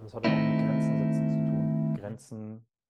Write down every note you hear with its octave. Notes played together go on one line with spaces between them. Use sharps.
D#3 A3 C4 D#4 E4